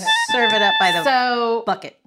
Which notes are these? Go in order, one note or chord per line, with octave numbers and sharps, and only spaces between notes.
A5
A#5
A5
A5